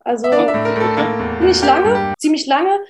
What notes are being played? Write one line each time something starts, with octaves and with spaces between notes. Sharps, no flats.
E5
D4 D5
E5
A2
A#4
A2 A4
A#3
E2
E2
A#3 G4
G2
G4